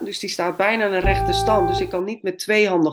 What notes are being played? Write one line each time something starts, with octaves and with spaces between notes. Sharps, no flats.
A1 G4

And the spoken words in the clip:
Dus die staat bijna in een rechte stand, dus ik kan niet met twee handen